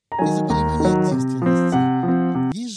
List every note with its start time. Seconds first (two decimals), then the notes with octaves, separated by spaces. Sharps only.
0.12 A#5
0.19 D#3 F#3 G#5
0.50 D#2 A#5
0.80 D#3 F#3
1.11 C3
1.42 F3 C4
1.72 C3 F#5
2.03 F3
2.08 C4
2.35 C3